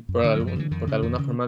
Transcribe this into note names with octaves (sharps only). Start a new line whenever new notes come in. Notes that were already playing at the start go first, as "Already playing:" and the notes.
F#2
D3
F#2 F#3
F3
D3 E3
F2 D#3
C#3
F2 D#3
C#3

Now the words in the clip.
por, algún, por alguna forma